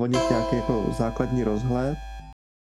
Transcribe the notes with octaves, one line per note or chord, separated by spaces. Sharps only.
G#1 E4 C5